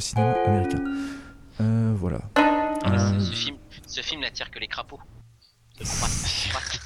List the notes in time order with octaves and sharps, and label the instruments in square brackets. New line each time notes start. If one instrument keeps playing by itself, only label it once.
[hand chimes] A4 C5 F#5 G#5
F4
C#4
F6
[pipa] D4 D#4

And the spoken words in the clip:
cinéma américain. voilà. Euh, ce, film, ce film n'attire que les crapauds.